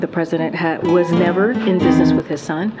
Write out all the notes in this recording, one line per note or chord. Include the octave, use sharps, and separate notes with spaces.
E4 G#5
D3 A#3
F#3
A3
E2 D#3 C4 D#4 A#4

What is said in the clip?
The president ha- was never in business with his son.